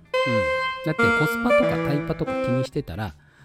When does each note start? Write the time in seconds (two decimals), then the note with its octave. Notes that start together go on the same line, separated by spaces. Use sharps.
0.14 C5
0.99 A#3
1.50 D5
1.62 E3
2.27 C4